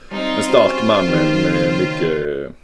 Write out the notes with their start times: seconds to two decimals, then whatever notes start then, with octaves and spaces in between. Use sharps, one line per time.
0.11 G3 C4 D#4 F4
0.48 C#4 F#4 G4 C5
1.08 D#3 E3 G4
1.44 C#3 F#3 A#3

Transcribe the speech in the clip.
En stark man med, med mycket,